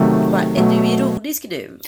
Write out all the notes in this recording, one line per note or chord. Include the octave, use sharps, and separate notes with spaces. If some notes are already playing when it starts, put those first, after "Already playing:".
Already playing: C3 D#3 F#3 A3
B2 F#3 A3